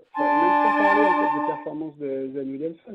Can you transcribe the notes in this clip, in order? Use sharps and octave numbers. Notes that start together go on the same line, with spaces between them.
D4 G#5 A5 C6